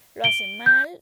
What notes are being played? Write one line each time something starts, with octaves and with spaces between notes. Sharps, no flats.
D7 G7
G6